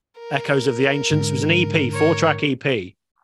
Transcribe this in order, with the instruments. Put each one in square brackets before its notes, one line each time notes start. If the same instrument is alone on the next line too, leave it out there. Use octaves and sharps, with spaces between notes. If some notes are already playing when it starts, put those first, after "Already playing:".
[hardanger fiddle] A#4
[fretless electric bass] G#2 D3
[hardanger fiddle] A#4 C#5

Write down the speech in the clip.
echoes of the ancients it was an ep four track ep